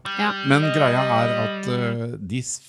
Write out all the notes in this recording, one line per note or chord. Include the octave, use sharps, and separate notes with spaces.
G3
D#5